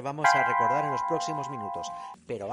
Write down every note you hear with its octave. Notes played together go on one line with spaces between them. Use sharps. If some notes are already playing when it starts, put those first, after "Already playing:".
F5 G5 G#5 B5 C6